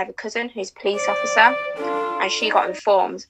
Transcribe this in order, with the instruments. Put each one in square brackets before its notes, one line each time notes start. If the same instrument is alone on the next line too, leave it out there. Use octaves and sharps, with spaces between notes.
[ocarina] C5 [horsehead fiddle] D5
[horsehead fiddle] D4 F4 [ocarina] A4
[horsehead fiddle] D#4 [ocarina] D5